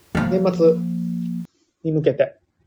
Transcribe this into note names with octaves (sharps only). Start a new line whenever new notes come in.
F3 A#3